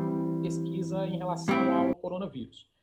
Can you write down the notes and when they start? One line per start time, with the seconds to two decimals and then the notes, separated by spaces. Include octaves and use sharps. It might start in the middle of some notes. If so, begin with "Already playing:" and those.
Already playing: E3 G3 C4
1.48 A2 G3 C4 E4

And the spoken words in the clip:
pesquisa em relação ao coronavírus.